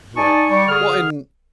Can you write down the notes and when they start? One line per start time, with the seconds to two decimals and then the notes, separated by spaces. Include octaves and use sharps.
0.16 D#4 D5 G#5 A5 C#6
0.50 G3 D5 C#6
0.68 D3 G#4 F6